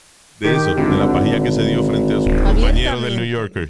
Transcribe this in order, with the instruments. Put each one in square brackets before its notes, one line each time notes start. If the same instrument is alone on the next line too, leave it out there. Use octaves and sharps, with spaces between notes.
[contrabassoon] D#3 [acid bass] G4
[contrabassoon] G#1 [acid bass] D3
[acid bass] D1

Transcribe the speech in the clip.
de eso, de la pajilla que se dio frente a su compañero del New Yorker.